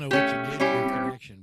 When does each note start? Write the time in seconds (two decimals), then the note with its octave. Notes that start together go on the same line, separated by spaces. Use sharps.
0.11 A3 C#4 G4
0.60 G3 C#4 E4 G4